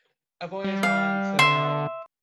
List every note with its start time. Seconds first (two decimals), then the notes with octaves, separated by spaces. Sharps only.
0.64 G3
0.83 F5
1.39 D3 E5 C6